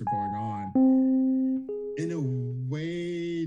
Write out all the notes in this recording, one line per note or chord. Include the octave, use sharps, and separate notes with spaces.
G#5
C4
G#4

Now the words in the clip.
are going on in a way